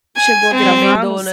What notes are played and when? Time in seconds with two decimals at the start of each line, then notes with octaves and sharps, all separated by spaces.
0.16 G#5
0.52 C4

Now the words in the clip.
chegou a gravar, Remendou, não né?